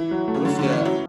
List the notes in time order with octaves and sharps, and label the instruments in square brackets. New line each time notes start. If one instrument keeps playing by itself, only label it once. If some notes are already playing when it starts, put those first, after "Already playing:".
Already playing: [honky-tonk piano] E3 [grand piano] E4
[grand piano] F#3
A3
[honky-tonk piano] C#3
[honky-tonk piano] D3 [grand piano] F#3
[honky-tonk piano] D3 [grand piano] C#4
[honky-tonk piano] E3
[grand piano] E4
[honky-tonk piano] F#3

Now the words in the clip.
Terus ya